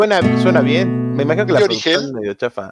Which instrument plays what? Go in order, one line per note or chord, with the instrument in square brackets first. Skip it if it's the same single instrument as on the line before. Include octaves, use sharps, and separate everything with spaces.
[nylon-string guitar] B2 A3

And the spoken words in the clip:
suena, suena bien. Me imagino que la Pepillo producción Origel. es medio chafa.